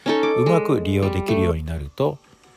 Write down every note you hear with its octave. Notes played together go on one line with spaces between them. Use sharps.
C#4 D#4 A4
D6
G#3
G3
A3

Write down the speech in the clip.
うまく利用できるようになると